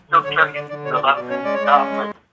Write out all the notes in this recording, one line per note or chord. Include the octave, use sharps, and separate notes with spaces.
D3
D3 C#5
D3 C#5
D3 D5
D3 D5
B2 C#5
D5
B2
B2 D5
C#4 C#5
G#3 D5
C#5
G#3 D5
C#4
G#3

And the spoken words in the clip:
still trying to get used to a lot of the new stuff, like,